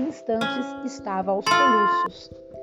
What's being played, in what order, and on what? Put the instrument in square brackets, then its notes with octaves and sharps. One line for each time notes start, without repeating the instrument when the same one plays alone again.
[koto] C#4
[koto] F4 A4 [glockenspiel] C6 A6